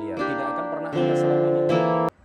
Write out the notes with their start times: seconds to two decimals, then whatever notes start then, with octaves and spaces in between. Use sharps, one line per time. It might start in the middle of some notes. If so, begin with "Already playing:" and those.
Already playing: E4 A#4
0.17 A#3 D4 G4
0.93 D3 F3 C4
1.69 E3 A#3 E4 A4